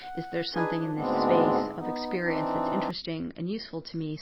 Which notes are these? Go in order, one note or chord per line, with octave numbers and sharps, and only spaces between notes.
F#5
D4 D#4 G#4 B4 G#5
F3 D4
D2 G#2 G#3 B3 C4 D4
B3 D#4
E3 C4 D4 D#4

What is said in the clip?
Is there something in this space of experience that's interesting and useful to me?